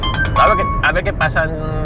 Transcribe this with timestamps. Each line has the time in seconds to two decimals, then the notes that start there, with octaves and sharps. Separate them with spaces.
0.03 C6
0.14 G6
0.25 F#6
0.36 C#6
0.47 C#6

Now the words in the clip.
A ver qué, a ver qué pasa,